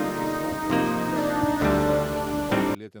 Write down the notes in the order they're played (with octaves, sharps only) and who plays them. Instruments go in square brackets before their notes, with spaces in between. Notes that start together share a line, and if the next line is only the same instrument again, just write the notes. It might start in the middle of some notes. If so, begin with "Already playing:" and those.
Already playing: [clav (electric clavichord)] D3 G3 A#3 F4 [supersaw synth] D#4
[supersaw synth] D#4
[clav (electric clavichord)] C3 F3 A#3
[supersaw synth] D4
[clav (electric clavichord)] D2 D3 G3 [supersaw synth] D4
[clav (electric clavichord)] A2 G3 C4 D#4